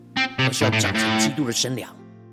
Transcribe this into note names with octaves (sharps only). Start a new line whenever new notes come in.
C4
C3
A2
A2
G2
A2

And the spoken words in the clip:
而是要长成基督的身量。